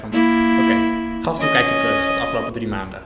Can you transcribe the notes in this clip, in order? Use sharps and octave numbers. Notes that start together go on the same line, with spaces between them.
A#3 E4
C#4 D#5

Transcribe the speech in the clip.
van oké, gast, hoe kijk je terug op de afgelopen drie maanden?